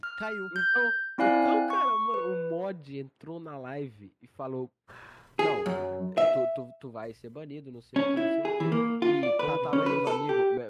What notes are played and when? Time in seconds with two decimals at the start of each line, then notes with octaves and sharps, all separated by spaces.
0.03 F6
0.56 G6
1.18 C4 E4 D5 F5 G#5 F#6
1.70 C#6
2.14 B4
5.39 G#4
5.66 F#2
6.18 E5
7.96 C#4
8.17 E4
8.45 G#4
8.60 E3
8.72 A#3
9.02 F4
9.23 D5
9.39 B4
9.73 C#4
9.86 B4
10.07 A4
10.29 G4